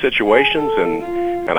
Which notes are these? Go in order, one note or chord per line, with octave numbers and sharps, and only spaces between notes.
G#4
A4
F4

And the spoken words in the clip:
situations, and and